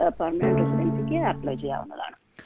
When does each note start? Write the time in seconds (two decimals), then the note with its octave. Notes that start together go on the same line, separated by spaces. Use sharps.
0.42 C#3 A3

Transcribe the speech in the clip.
പെർമനന്റ് റെസിഡൻസിക്ക് അപ്ലൈ ചെയ്യാവുന്നതാണ്.